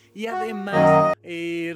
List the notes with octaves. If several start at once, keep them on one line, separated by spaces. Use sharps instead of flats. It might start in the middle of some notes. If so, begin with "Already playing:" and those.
F#4
F#2 D#3 F#3 A#3 D#5